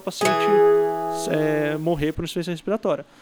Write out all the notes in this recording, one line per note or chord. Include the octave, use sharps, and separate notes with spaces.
E3 G#4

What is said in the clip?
paciente é, morrer por insuficiência respiratória.